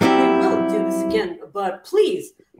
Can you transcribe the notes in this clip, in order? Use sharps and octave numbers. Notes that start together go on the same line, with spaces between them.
F#3 G3 C4 E4 G4